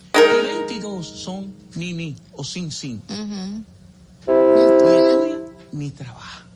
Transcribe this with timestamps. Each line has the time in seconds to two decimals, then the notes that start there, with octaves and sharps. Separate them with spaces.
0.14 G#3 D#4 A#4
4.28 C3 E4